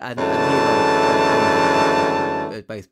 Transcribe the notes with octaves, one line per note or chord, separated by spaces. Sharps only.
F#2 D3 E3 G#3 A3 A5